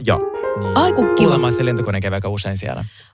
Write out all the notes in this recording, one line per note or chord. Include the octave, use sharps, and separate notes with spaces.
G4
G#4
A#4
C5
A#4
G#4
F4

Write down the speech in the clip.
joo. Niin, Ai, kun kiva. Kuulemma se lentokone käy aika usein siellä.